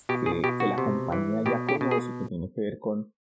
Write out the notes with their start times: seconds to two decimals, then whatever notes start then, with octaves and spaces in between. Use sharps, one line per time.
0.09 B2 G4
0.26 G#4
0.44 B2 G4
0.60 F#4
0.78 C3
1.12 E3
1.46 B2 G4
1.69 G4
1.81 B2
1.91 G#4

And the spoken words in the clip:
que, que la compañía ya conoce, que tiene que ver con